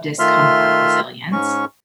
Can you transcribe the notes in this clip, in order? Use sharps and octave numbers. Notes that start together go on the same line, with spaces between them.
D#3 A3 F4 E5 C6 F6
G#2 C#4 C#6